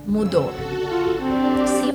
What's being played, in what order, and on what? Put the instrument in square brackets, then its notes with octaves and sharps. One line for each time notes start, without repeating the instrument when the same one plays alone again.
[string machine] F2 C#3 E6
F#4 A4
[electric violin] F4
[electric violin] C4 [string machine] D4 G4 D5